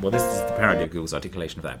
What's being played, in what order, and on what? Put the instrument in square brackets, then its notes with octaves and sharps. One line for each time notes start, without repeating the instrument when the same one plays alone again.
[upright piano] A#3 F4 C5 [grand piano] F5
[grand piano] D5
D5
[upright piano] A#3 D4